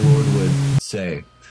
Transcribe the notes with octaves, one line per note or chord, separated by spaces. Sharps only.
D3
C#3